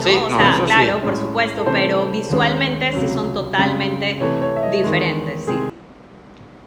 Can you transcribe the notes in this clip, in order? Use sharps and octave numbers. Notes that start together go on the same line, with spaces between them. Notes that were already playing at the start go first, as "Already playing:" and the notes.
Already playing: C2 C3 E3 A3
C2 C3 E3 G#3 C#4 A4
A2 G#3 C#4
A4
C3 E3 A3 C#4 C5
D#2 D#3 G#3 C#4
C#2 C3 F#3 C#4
F#2 C#3 G#3 C4
C3 E3 A3 C#5
C#5
E5
D#5
E2 D#3 G#3
C3 D#3 G#3 C4 G#4